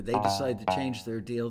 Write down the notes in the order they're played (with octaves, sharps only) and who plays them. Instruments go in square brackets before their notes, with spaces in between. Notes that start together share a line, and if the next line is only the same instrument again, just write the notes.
[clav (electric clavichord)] G#2
G2
F#2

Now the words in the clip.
They decided to change their deal.